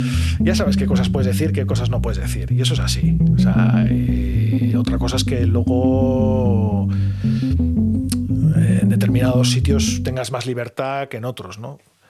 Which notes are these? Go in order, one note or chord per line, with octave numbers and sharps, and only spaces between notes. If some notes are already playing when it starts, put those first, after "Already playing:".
Already playing: C3 B3
E2
E1 A3
E1 G3
A1 F#3
G2
G2
A1
B1
B2
B2
B1
B1 E3
E3
B2
F#3
B2 A3
A3
B1
B3
B1 B3
A2
C4
A2 B3
B3
B1 C4
C4
G1 C4
B3
F#2 C4
B3
F#2 C4
C4
G1
B3
G1 A3
G2
G2
G1
C3 A3
C4
E2
B3
F#1 A3
C4
F#1
B3
A1 C4
D#3
A2 E3
F#3
A2 G3
G3
A1 C4
C4
B2 B3
E2
A3
F#1 B3